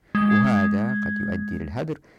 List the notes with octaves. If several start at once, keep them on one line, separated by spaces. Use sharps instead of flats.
G#3 G#6